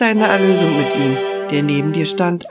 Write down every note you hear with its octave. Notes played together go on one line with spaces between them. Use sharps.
G3 G4 B4 E5 G5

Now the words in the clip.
deine Erlösung mit ihm, der neben dir stand,